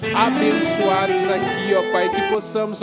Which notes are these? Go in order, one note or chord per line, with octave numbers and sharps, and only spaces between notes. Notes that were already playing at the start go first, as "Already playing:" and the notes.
A3
B3
C4
D4
E4
E4
G4
G4
F#4
G4
G4
A4
G4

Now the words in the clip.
abençoados aqui, ó Pai, que possamos,